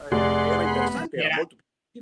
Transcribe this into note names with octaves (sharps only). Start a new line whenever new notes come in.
F1 G#4 D5 F#5 C6
B3 B5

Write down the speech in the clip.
era interessante, era molto più